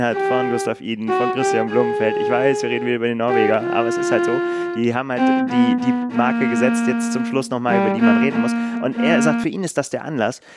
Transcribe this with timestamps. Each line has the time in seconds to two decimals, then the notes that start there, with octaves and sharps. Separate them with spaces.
0.13 G4
1.08 F#4
1.39 G4
1.71 G#4
3.28 G4
3.59 F4
5.17 C4
5.49 B3
5.80 B3
6.11 A#3
7.69 G3
8.00 A#3
8.31 A#3
8.95 A#3